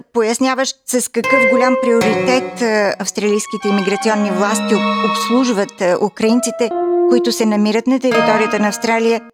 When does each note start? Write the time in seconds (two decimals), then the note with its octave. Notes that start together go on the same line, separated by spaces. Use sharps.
1.24 C5
2.01 F#3
3.26 C#6
3.62 G5
4.01 G#3 C#4
4.36 A#4 E6 A#6
4.75 C#6
6.23 E5
6.71 F4
8.11 A#3 D#5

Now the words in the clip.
поясняваш с какъв голям приоритет австралийските иммиграционни власти обслужват украинците, които се намират на територията на Австралия